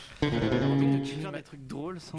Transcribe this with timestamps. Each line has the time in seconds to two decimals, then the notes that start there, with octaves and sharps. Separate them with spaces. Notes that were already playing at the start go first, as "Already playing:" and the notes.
0.22 D3
0.32 A#2
0.42 A2
0.52 B2
0.61 C#3